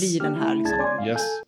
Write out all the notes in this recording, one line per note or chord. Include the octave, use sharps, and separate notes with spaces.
A#3 D4 G4 F6
A3 E4
C2 D4 G#4 A5 G#6 A6
C#5 D5 G#5 C6 D6 G#6
F5
A4 G#5 G6